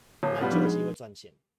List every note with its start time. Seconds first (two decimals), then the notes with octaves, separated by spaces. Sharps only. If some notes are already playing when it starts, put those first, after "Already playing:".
0.23 D1 C#5
0.40 G3 B3 F4
0.51 F3 D4 D#4
0.65 G#3